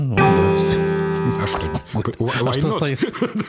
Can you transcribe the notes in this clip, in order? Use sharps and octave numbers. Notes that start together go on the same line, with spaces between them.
F2 E3 G3 G4 D#7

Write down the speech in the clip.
Ну, да, действительно. А что? А что остается?